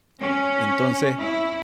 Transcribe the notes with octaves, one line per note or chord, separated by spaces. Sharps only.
C#4
E4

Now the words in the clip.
Entonces,